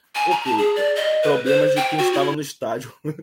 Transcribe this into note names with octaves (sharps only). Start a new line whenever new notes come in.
G#5
A#5
A5
G#4
D5
D#5
B4
C5
G5
F#4
E4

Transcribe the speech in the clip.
Ok, é, problemas de quem estava no estádio,